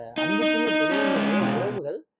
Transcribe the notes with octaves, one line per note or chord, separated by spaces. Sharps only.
D#4
D#4
D#4
C#4
G#3
B2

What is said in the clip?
அன்புக்குரிய துணையினுடைய உறவுகள்